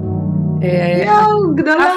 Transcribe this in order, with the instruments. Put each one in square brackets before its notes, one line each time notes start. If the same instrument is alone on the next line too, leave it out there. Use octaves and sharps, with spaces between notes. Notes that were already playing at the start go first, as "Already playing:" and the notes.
Already playing: [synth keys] G2 D#3 F#3 A3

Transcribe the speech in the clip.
אה, יואו, גדולה.